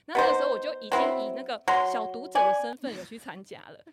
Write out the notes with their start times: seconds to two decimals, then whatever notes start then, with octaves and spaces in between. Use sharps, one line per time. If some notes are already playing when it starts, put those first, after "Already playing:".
0.15 B3 D#4 C5
0.92 F#3 C4 E4
1.68 F#3 C6
2.35 D5 G#5